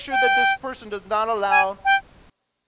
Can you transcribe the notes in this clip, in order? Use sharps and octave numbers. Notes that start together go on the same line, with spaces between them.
G5
G#5
G5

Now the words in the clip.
sure that this person does not allow